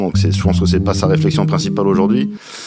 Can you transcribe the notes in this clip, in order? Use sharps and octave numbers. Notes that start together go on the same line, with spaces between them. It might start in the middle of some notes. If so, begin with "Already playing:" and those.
G2
F2
G2
D#3
D#3
G3
G#3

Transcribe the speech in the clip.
Donc je pense que c'est pas sa réflexion principale aujourd'hui.